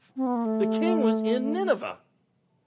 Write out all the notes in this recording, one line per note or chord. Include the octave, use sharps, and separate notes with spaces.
C4
B3
A#3
A3